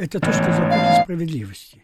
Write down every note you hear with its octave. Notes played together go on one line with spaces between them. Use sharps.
A1 G#2 B2
F5